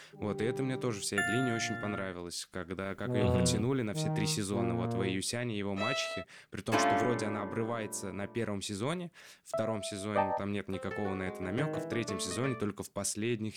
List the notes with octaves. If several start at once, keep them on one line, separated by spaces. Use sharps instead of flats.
D3 G3 G4
A#2 D3 F5 A6
B2
D#3
A#2
E5
A#2 G3 A3 C#4 D4 F4
E5
B4 D5 D#5 G5 A5 A#5
C4
A4
F#4
G#3
D#3
D#3
E3
D4
A3
D#5
D5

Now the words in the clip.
Вот, и это мне тоже вся эта линия очень понравилась, когда, как ее угу. протянули на все три сезона, вот, в Юсяне и его мачехе, при том, что вроде она обрывается на первом сезоне, в втором сезоне там нет никакого на это намека, в третьем сезоне только в последних